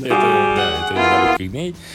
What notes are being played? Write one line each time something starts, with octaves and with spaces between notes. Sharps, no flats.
G3 F#4 G#4 D6
F#5
A#3 B3 E4 F4